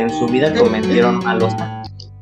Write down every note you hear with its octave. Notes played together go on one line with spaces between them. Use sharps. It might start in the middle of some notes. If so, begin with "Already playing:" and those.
Already playing: G4
D#3
G#3
F#2
A3 F#4
F#3
F#3
F#3
A2
A2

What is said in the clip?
en su vida cometieron malos actos.